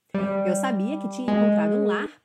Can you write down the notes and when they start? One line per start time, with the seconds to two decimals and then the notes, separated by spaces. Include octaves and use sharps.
0.14 G3
1.28 G#3